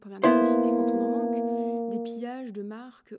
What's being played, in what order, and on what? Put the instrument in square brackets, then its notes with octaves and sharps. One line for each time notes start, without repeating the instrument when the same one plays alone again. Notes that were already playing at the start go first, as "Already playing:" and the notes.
[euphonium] A#3 [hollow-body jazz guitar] B3 E4 C5